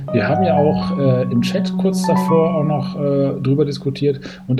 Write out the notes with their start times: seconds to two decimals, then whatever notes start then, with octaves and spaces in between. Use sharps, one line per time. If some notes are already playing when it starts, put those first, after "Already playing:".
Already playing: C#3
0.08 F#3 D#5
0.27 G#2
0.33 F#5
0.45 F#3
0.57 G#5
0.63 F#3
0.82 F#3 C#6
1.00 B2
1.18 B2
1.37 F#3
1.55 F#3
1.73 F#3
1.92 F#3
2.04 A5
2.10 F#3
2.16 B5
2.28 C#3 C#6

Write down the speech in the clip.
Wir haben ja auch äh, im Chat kurz davor auch noch äh, drüber diskutiert und